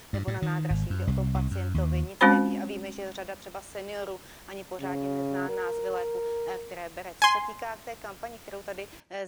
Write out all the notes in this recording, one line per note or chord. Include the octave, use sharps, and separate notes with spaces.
G2
A2
D#3
G#1
F#2
C2
C2
F#2
D#2
G#3 C4 C#4 F#4 C5 B5
C#3
A#4
G#5 C6